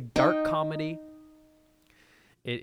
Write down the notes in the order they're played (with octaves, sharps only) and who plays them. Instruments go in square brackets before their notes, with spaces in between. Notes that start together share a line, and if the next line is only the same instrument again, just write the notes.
[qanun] D#4 G5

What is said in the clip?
dark comedy. It